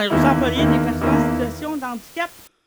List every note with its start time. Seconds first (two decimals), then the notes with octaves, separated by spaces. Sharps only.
0.10 E2 D#3 A#3 E4
0.56 E2 D#3 A#3 E4
1.01 E2 D#3 A#3 E4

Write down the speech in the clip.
leurs employés des personnes en situation de handicap.